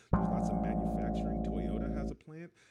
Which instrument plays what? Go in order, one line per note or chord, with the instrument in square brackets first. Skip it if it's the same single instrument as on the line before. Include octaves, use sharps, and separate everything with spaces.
[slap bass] A1 F3 G3 G#3